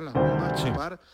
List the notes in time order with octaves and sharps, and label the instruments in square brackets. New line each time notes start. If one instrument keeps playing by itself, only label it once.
[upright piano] D2 C3 D#3 G3 C4 C5